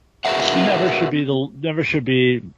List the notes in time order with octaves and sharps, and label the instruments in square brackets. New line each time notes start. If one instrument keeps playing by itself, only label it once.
[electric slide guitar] F#4 G#4 A#4 B4 E5 F#5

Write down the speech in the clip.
never should be the never should be